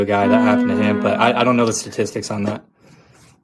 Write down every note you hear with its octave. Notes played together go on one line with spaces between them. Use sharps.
B3
G#3